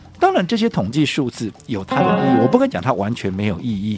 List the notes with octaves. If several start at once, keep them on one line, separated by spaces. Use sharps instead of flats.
C4
F#3
G#3
C4